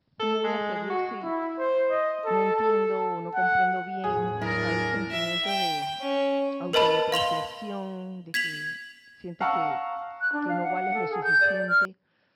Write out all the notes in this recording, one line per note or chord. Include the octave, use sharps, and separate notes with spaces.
A4
G#3
G#3
F#4
E4
C5
D#5
A4
A4
A4
F#5
E2 A2 F#3 G#4
D4 E4 A#4
E5
G5
C#4
A#4 B4 D#5 A5 B5
F5 C6 F7 G7
G#6 B6 F7 F#7
F5 F#5 A5 A#5 C#6 E6
F#6
D4
F5
F#5
A4
G#4
G6
D5
F6